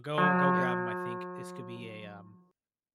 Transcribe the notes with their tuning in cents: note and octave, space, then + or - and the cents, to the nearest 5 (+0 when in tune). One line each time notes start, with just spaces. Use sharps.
F#3 -45